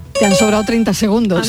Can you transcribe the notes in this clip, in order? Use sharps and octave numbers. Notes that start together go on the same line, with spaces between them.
C#5
G5
C#5
G5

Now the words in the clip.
Te han sobrado 30 segundos.